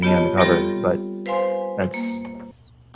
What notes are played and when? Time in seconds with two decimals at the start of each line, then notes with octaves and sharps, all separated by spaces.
0.02 B3 F4 G4 C#5 D#5 A5
0.38 G3 B3 C4 F4 G4 A4
1.26 B4 C5 F5 G#5 C6
1.94 A#3